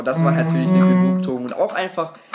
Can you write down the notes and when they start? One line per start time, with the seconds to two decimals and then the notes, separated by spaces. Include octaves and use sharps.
0.12 E3
0.65 F#3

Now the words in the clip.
Das war natürlich eine Genugtuung und auch einfach